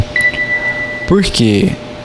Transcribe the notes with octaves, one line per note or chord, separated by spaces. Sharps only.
B6